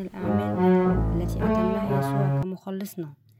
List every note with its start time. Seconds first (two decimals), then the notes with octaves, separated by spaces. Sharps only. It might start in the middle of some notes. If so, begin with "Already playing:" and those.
0.21 G#2
0.56 F#3
0.92 A1
1.40 A3
1.88 C#3